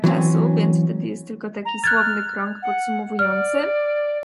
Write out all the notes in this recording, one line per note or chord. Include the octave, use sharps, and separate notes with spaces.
E3 F#3 C4 C#4
A#5
F6 F#6 G#6 A6
F#5
D5 F6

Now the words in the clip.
czasu, więc wtedy jest tylko taki słowny krąg podsumowujący.